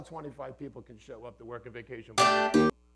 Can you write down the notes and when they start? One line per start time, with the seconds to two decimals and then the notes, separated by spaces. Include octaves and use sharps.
2.18 A3 D4 G4
2.54 D#2 G4